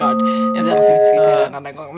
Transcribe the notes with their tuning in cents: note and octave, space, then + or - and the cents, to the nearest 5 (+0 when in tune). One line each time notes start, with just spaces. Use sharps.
A3 +45 C5 +0 D#6 +0
G#4 +0 D#5 +0 F#5 +0